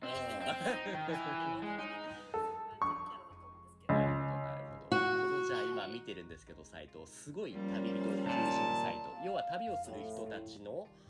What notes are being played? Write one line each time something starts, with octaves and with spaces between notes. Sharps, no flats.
C4
C4
D#4
D#3
E3
G#3
D#4
A4
C#6
C#2
F#4
F3 G3 A#3 C#4
D#2 A#2 A5
F5
A2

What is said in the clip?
大人よ。なるほど、なるほど。このじゃあ今見てるんですけど、サイト、すごい旅人求人サイト。要は旅をする人たちの、